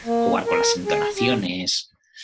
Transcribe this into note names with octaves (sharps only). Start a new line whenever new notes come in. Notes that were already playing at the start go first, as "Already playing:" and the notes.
A#3
A#4
G#4
G4